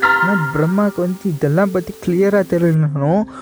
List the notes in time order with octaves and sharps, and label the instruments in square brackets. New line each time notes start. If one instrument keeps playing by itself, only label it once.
[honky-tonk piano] A#5 C6 E6 F6 A6 B6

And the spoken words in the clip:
ஆனால் பிரம்மாவுக்கு வந்து இதெல்லாம் பற்றி கிளியராக தெரியலனாலும்